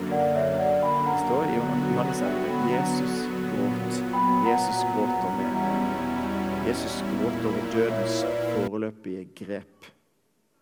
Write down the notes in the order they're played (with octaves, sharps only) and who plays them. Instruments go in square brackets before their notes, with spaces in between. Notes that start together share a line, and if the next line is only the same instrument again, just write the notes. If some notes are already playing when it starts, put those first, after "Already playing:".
Already playing: [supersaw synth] F#2 D3 A#3
[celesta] D5 F#5
C#5 E5
D5 F#5
G5 B5
F#5 A#5
[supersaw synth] D3 F#3 B3 F#4
[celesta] E5 G5
G5 B5
F#5 A#5
[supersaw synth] A#2 F#3 B3
[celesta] G5 B5
F#5 A#5
F#5 A#5
[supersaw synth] E2 B2 G3 C#4 E4 [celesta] F#5 A#5
[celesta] F#5 A#5
[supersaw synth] A#2 A#3 E4
[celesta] C#5 E5
B4 D5